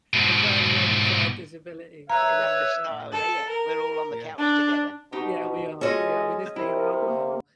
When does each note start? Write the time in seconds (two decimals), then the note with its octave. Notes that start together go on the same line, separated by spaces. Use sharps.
0.13 G#2 B2
2.10 B4 C#5 E5 A#5
3.12 A4
3.50 A#4
4.38 D4
5.12 B2 D#4 G4
5.81 G#3 C#4 F4 F#4 A4 D#5
6.56 C3 E4 A#4
7.05 A#3